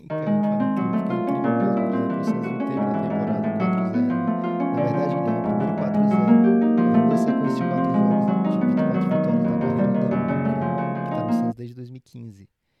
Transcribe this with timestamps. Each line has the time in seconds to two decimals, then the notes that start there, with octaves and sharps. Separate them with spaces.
0.10 D#3
0.26 G#3
0.43 D#3
0.60 C4
0.77 F#3
0.93 A3
1.10 F4
1.27 C#4
1.44 A#2
1.60 G3
1.77 E4
1.93 C4
2.10 E3
2.27 A3
2.43 F#4
2.60 C#4
2.77 G#2
2.94 E3
3.10 G#2
3.27 A3
3.44 A2
3.60 F#3
3.77 E4
3.94 B3
4.10 F3
4.27 A3
4.43 F4
4.60 C#4
4.77 D3
4.94 F3
5.11 C#4
5.27 A3
5.44 G#2
5.60 E3
5.77 G#2
5.94 G#3
6.11 F#3
6.27 A#3
6.44 G4
6.61 D#4
6.77 F3
6.94 A3
7.11 E4
7.28 C4
7.44 C3
7.60 F3
7.77 C4
7.94 G#3
8.11 D#3
8.28 F#3
8.44 D#4
8.61 B3
8.77 D#3
8.94 F#3
9.11 D#3
9.28 A#3
9.44 F2
9.61 C3
9.78 G3
9.94 D#3
10.11 F#2
10.28 C#3
10.45 A3
10.61 F3
10.78 C#3
10.95 F3
11.11 D#4
11.28 A#3